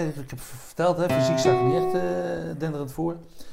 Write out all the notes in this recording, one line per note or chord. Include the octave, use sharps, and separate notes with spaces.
C3
F#4